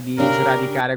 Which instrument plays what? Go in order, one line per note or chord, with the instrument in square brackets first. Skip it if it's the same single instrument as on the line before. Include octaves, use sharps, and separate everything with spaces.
[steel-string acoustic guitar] C#3 D4 G4 [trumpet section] A#4